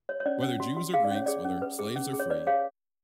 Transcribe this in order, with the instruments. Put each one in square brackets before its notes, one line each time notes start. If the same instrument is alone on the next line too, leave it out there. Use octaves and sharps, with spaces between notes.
[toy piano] C#5
C#5
C#4 D5
C#4
F#4
F#4
G#4 F5
D5
C#4 C#5
G#4 D5
C#4
B4
G#4
C#4
G#4
C#5
B4 D5
G#4 C#5 F5